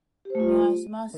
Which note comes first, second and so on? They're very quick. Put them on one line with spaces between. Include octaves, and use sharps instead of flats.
G4 C5 A3 F4